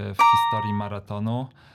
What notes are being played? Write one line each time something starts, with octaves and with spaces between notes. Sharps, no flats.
A#5 D6